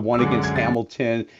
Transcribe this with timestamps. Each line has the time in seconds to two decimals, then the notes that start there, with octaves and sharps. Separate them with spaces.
0.14 E6
0.19 F#2 D3 G#3 D6
0.31 D6
0.44 G#6
0.56 A6